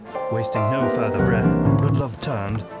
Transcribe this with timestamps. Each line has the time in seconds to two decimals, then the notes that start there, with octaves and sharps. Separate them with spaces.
0.14 C5 D5 G5
0.54 D5 E5 F5 A5 C6 D#6
0.79 A#3 B3 D#4 G4 A#4 B4
1.18 D#1 C2 F#3 A#4 F#5 F#6
1.40 E3 G3 A#3 C4 D4
1.65 A2 D3 C#4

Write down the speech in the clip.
Wasting no further breath, Ludlov turned